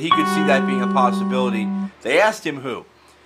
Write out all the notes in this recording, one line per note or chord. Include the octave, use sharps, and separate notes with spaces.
G3 F#4 C#6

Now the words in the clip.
he could see that being a possibility. They asked him who,